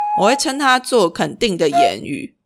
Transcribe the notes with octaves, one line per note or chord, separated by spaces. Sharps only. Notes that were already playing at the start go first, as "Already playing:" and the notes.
Already playing: G#5
F5